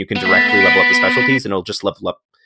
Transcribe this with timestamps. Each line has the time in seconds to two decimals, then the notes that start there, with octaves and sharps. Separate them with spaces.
0.16 B3
0.25 A3 B6
0.37 B3 A6
0.48 B3 B6
0.61 D7